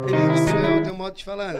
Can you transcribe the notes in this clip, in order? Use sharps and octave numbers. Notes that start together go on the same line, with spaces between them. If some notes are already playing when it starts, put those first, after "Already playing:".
Already playing: C3
D#3 D#4
E4
G#3 D#4
E4